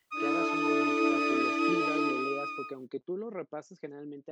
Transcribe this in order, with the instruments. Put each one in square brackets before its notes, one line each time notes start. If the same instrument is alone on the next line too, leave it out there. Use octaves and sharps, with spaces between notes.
[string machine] D4 E4 A4 [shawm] D#6